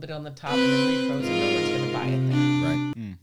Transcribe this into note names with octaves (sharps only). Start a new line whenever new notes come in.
C4 B4
G#2 F4 A#4
C3
D4